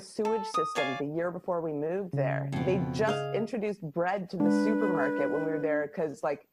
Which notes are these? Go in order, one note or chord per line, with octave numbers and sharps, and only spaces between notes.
A4
D#6
C#5 D5 F5 G#5
C#3
F2 B2
G#4 D#5 F5
G#3 D4 B4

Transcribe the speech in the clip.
sewage system the year before we moved there. They just introduced bread to the supermarket when we were there because like